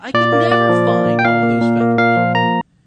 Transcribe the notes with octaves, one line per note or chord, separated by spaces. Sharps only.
A#2 D5
A#3
A#2 D5
F3
A#3
A#2
G5
A#2 F5
A#3
A#2
A#3
A#2 F5
F3
A#3 A#5